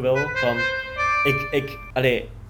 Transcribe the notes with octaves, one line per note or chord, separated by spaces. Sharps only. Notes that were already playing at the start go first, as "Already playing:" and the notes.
B4
C5
C5
D5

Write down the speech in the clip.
wil, van... Ik, ik, allee,